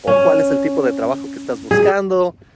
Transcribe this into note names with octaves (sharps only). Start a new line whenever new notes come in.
C#4
G#4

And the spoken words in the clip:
cuál es el tipo de trabajo que estás buscando